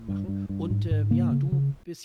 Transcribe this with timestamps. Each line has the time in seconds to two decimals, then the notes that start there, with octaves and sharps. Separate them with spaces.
0.08 G2
0.28 G2
0.49 G2
0.70 G#2
0.91 G#2
1.10 C#3 A#3
1.31 C#3
1.52 C#3